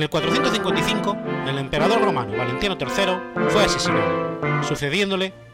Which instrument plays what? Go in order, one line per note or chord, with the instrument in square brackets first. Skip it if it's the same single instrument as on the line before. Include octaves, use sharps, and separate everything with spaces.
[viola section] G3 C4 G4 D5
[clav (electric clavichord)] E3
F3
G3
[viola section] D3 F3 B3 E4 [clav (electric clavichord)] A3
[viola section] D3 F3 C4 F4
[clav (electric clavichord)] G3 [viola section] A3 C4 E4 G4 B4
[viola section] C4 F4 A4
B3 F4 C5
[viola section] D3 A3 D4 A4 C5 [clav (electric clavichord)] F3
[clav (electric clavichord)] E3
F3
F3
[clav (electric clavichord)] E3 [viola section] C4 E4 A4 C5
[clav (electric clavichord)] D3 [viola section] B3 D4 F4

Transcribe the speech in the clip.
el 455, el emperador romano Valentiano III fue asesinado, sucediéndole